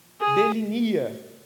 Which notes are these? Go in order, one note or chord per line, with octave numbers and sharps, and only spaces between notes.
G#4